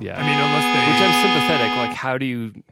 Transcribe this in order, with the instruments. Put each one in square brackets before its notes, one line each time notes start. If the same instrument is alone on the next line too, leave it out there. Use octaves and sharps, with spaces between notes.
[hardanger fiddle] B3 G#4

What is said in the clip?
Yeah. I mean, unless they which I'm sympathetic. Like, how do you?